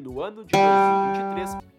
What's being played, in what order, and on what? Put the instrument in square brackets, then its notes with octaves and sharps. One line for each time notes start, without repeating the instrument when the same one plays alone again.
[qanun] G3